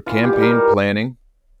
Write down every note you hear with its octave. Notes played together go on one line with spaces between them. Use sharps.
E3 F4
G4
G3
A#4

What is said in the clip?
campaign planning